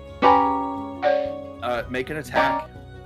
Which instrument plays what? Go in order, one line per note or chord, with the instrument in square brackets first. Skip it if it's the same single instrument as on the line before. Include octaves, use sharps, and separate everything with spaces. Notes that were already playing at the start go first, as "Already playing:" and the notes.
[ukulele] C#4 G4 A#5 [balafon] B4 G#5 B5
[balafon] C#5 D5 F#5
[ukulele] C#4 D5 A#5 [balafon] D#5 G5 D6